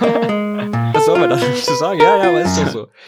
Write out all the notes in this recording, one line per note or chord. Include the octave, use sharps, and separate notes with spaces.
A#3
G#3
A#2
A4
F4
B3
B4
A#4
F4
F#2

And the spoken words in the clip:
Was sollen wir da zu sagen? Ja, ja, aber ist doch so.